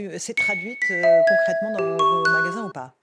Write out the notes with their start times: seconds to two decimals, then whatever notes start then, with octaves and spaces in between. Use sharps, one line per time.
0.37 C#7
0.82 B6
1.03 E5
1.27 G#6
1.79 G4
1.99 C#6
2.25 F#6